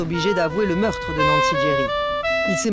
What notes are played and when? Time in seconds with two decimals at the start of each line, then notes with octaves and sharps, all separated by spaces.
0.14 A#4
0.49 B4
1.18 C5
1.54 C#5
1.88 D5
2.23 E5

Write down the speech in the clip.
obligé d'avouer le meurtre de Nancy Jerry. Il sait